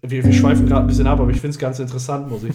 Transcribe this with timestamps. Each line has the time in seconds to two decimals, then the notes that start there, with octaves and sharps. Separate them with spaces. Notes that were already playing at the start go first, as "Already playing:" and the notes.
0.24 G2 B3 C#4
0.60 G#1
0.96 G#1